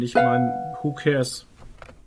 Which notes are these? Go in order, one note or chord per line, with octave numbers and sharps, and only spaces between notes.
B4 F5 F#5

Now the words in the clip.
Ich meine, who cares?